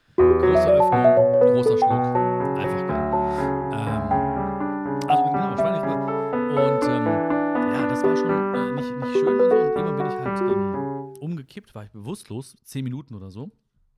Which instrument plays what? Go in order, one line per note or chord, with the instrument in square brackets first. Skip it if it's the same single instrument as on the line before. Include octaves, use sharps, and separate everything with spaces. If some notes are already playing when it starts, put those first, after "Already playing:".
[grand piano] E2 [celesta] F#4
[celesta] G4
[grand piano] F#3 [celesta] F#4
[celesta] E5
[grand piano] F#3 [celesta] D5
[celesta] A5
[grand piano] B2 [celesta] F#5
[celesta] E5
[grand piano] B2 [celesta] C#5
[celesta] C#5
[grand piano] B3 [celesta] B4
[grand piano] B3 [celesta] A4
[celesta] G5
[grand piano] B2
[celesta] G5
[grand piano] F#3 [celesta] A5
[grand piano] C#3
F#3
D2
[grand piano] F#3 [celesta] A5
[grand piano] C#3
C#3
D2
[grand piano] C#3 [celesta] G5
[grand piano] G3
D4
C#3
[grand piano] C#3 [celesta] F#5
[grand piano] G3
[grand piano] G3 [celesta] E5
[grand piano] C#3
A4
B3
[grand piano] A4 [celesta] C#5
[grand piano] D4
E3
D4
B3
D4
[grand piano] B3 [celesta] G4
[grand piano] G3
B3
B3
B3
[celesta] G4
[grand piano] B3 [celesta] G4
[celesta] B4
[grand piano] F#4 [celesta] A4
[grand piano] G3
F#4
G3
[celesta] F#4
[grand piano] G3 [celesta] G4
[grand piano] C#3